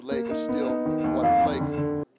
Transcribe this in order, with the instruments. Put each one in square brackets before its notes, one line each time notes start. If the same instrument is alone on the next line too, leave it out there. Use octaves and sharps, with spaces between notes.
[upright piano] A#3
D#4
B3
D#4
D#3
D#2
[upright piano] F2 [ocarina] F5
[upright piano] F2
D3
D3